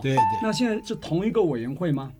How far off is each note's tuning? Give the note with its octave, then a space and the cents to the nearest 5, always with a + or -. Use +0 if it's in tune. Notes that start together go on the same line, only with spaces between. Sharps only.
A5 +10